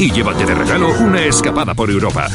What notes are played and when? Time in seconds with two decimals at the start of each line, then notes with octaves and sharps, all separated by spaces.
0.10 E2
0.34 D3 F#3 B3
0.58 A#1
0.69 B6
0.81 A#2 F#3 A#3 A#6
0.94 F#6
1.05 D2 E6
1.29 D3 F#3 A#3 D6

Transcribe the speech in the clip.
Y llévate de regalo una escapada por Europa.